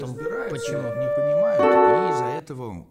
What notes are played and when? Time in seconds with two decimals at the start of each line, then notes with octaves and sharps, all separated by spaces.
0.17 A#4
0.66 D5
1.59 F#4 A4